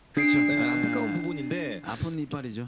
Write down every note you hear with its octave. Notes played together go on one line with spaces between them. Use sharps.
D4 C7 D7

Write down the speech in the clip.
그렇죠. 네, 예. 안타까운 부분인데 아픈 이빨이죠.